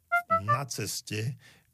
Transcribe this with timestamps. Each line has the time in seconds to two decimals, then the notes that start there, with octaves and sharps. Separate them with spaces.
0.12 F5
0.31 E5
0.49 D5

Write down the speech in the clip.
na ceste,